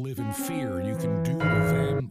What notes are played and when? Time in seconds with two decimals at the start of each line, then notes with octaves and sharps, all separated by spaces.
0.17 C#4
0.39 C4
0.94 E3
1.40 G#1 F5 B5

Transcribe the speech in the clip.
live in fear. You can do to them